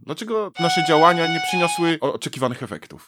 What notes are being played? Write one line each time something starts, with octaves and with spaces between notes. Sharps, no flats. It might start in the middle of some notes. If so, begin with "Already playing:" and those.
F#5
F#5
F#5
G#5